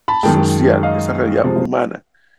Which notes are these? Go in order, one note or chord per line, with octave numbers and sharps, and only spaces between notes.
A5 B5
F#2 D#3 G#3 G5 A5
D#5 F5
C3 F3 G#3